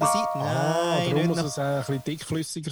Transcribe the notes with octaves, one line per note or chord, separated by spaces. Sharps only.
D#5 F5 A#5 C#6 D6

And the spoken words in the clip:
der Seite. Nein, ah, darum muss noch. es auch ein bisschen dickflüssiger